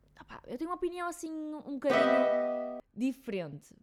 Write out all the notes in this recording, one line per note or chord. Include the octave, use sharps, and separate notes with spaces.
B3 G4 D#5 E5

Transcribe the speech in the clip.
Opa, eu tenho uma opinião assim um bocadinho diferente.